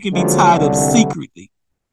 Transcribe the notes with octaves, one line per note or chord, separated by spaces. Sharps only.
D3 F3 F#3 G#3 A#3 C#4
C2 D3